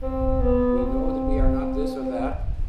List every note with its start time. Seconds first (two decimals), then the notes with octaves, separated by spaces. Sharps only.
0.02 C4
0.40 B3
0.77 C4
2.14 C4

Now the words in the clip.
We know that we are not this or that.